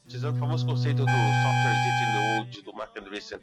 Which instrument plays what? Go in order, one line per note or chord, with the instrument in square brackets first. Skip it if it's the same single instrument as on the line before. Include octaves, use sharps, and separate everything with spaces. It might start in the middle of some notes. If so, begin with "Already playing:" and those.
[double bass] B2
[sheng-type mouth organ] G5 G#5 G6